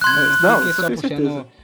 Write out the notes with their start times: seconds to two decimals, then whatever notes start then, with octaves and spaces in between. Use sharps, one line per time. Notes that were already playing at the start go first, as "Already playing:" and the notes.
0.01 F#6
0.04 C6
0.07 G#6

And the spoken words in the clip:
Não, É, não não, fique só tenho puxando certeza.